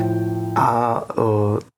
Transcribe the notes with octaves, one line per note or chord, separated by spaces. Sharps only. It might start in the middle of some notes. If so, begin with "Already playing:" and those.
Already playing: A2 F3 G5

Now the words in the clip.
A uh,